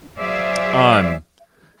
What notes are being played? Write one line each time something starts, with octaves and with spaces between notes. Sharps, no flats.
F#3 G#4 C5 D5 E5 F5